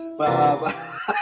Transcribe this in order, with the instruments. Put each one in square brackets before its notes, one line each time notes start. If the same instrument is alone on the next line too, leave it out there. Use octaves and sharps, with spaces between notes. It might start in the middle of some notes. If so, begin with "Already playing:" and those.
Already playing: [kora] E4
[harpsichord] C3 E3 A#3 D4 F4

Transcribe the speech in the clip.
but, uh, but